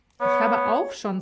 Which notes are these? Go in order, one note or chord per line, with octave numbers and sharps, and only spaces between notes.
B3 C#5